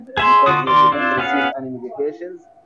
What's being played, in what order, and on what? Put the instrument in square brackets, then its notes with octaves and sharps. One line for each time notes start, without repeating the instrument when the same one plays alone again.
[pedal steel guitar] G#4 E5 C6
D3 F4 F#4 D#6
D#3 A#4 D5 C6 D6
C4 D4 E4 F4
B3 C#4 G#4 F5 F#5